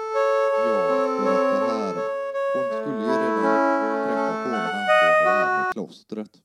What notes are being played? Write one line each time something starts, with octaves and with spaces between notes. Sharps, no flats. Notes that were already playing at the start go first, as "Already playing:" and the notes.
Already playing: A4
C#5
A4
C4
C#5
A4
C#5
C#5
A3
E4
C#4
A3
A4
F#5
D#5
F#4